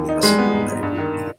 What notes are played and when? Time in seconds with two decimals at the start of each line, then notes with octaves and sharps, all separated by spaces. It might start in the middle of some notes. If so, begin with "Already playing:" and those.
Already playing: D#2 D#3
0.09 D#4
0.23 G3 G#3
0.38 B3
0.53 G#2
0.68 G#2
0.83 G2
0.98 D#3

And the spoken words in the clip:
della Seconda Repubblica.